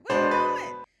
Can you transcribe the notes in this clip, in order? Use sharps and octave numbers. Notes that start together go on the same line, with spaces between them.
B2 G#3 B3 D4 C5
B4